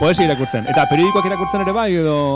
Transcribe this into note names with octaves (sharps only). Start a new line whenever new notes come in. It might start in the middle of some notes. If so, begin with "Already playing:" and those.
Already playing: G5
G5
F#5
G5
F#5
G5
C6
C#6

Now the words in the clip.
Poesia irakurtzen. Eta periodikoak irakurtzen ere bai, edo...